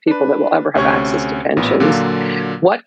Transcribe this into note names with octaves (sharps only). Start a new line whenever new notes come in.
D4 B4
D2 C3 C#4 C#6 G#6
A1 A#2 B3
A#2 D3 F#3 A#3 F4